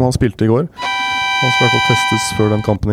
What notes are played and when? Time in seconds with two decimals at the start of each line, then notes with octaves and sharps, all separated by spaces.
0.78 G5 B5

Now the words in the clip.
om han spilte i går. Han skulle i hvert fall testes før den kampen